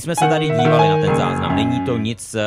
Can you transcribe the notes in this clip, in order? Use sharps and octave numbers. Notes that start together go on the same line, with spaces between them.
G#5
D#3 F#5
E5
F#5
D#3 E5
G#5
F#1
F#2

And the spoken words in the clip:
jsme se tady dívali na ten záznam, není to nic